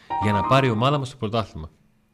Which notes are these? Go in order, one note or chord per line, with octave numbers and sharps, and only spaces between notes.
G5 A#5
A#5 D6
A#5 D6
C6 D#6